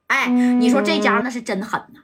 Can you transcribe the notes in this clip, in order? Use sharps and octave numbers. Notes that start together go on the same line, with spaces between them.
B3
G#3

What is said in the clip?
哎，你说这家伙那是真狠呐！